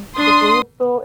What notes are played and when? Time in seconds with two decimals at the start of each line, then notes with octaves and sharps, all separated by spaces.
0.17 D4 C6 D#6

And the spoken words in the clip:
de producto